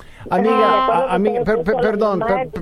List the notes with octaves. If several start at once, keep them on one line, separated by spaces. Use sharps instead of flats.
C4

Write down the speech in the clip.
Amiga, amiga perdón,